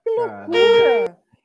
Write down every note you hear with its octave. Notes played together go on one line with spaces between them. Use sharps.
A#4